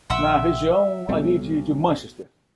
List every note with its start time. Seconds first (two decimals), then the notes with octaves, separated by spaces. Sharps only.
0.10 A#1 E5 F#5 G5 C6
1.09 B1 G3 C4